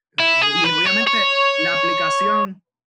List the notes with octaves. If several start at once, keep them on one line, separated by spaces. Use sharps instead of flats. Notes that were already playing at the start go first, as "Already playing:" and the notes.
E4
G#4
B4
C#5
C#5